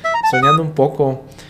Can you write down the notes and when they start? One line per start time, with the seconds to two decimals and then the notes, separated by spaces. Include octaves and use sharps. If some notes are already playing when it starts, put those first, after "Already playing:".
0.04 E5
0.14 A#5
0.24 A5
0.33 F#5
0.43 D#6